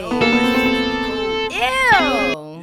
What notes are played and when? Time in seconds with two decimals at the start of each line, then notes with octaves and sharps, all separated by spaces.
0.11 B3
0.21 A#3 A4
0.32 B3
0.44 C4
0.55 C4
0.66 C4
1.93 A4
1.99 C4 G#4
2.08 C#4
2.18 C4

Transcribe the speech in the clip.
No, this shit's supposed to be cold. Ew.